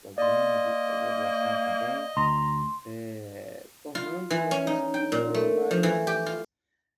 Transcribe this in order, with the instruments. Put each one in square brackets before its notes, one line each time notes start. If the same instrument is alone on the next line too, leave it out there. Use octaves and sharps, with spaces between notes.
[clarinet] A#3 [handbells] D5 C6 [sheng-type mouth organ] D#5
[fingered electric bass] D2 [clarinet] A#5 [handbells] C6
[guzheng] F4
E3
C#4
D#4
G5
A#2
A3
F3
E3
G4
F4